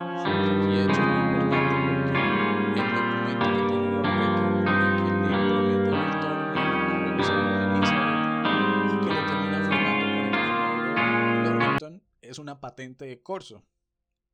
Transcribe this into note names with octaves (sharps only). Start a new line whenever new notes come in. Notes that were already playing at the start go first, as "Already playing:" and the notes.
Already playing: F3 C#4
G2 D#3 G3
F2 C#3 G#3 D#4
F2 C#3 G3 C#4 F4
G#2 G3 A#3 C#4 F4
A#2 G3 C4 F4
G2 G3 A#3
G2 F3 A#3
G2 F3 C4 D#4
G2 G3 A#3
D#3 G3 C#4
F2 D#3 G3 C#4
G2 G3 A#3 D#4
D#3 A#3 C#4
G#2 G3 C4 D#4
G2 D#3 G3
G#2 G3 C#4 F4
D#3 A#3 F4
A#2 G#3 C#4 F4
C#3 G#3 C#4 F4